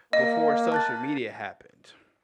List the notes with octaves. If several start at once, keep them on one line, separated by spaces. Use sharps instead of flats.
A#3 D#5
A5 F#6 A6